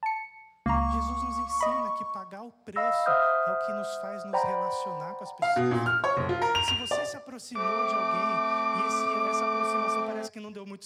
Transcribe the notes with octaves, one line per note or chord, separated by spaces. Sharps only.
A5 C#7
C#2 A#3 A#5 C#6
D#5 B5
D#5 F5 B5 E6 A#6
C5 E5 F#5 D#6 F6 G6
C5 D5 F#5 G5 A#5 B5
F5
B2
A#2
F6
C#5
F#1
F4
A#4
F7
F7
D5
A3 C4 D6